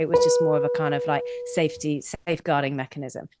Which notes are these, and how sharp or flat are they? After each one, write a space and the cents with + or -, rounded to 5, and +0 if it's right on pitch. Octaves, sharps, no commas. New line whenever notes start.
B4 -20